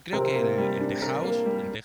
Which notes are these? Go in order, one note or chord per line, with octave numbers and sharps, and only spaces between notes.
C3 C4 A#4
A#3
G3
D4
A#4
A#3
G3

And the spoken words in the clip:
creo que el, el Tech House, el Tech